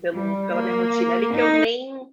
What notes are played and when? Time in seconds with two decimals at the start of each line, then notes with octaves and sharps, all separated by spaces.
0.13 G3
0.53 A#3
1.34 D#4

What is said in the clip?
pelo, pela minha rotina ali, que eu nem,